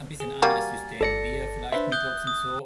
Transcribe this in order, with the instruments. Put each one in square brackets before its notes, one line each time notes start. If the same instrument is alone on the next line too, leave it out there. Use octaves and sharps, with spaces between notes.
[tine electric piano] G#4
[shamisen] G3 A#3 F#4 [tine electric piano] F5 G#5 [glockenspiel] A6
[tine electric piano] G1 A#6 C#7 [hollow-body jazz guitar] A4 D5
[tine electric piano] D4 B4 C5 [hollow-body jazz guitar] E5
[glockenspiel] D#6 F#6 [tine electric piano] G6
[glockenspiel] D#6